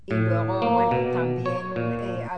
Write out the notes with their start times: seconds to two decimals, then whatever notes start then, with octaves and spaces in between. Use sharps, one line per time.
0.11 A2
0.62 A#3
0.91 B2
1.46 C#5
1.76 A#2